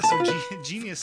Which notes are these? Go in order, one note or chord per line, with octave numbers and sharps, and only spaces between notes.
A5
B4
F4
B4